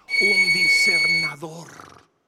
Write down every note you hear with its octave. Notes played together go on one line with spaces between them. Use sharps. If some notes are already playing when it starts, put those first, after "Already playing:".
C#7